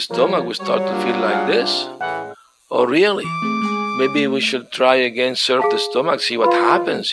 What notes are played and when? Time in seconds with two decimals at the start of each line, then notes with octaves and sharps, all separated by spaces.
0.11 F3 G3 A#3 A#4 C#5
0.60 F#3 G3 C#5
0.92 A#3 D4 F4
1.30 G#4 F5 F#5
1.60 C3
2.01 A2 C#3 E3 G#3 F#5
3.24 E3 D6
3.42 A3 C4 G#4
3.61 G#3 G#4 G#5
4.16 A3
5.60 G#4 F5 A5
6.43 F4 B4 B5